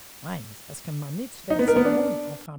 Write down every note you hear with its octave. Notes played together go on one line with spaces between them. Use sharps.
D#4
B3
A#4
B3
D4